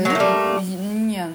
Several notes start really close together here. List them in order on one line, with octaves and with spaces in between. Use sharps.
F#3 A#3 A3 G3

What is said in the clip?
ні? Е, ні,